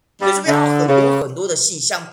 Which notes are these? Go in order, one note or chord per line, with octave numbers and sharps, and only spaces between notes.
G3
D3
C#3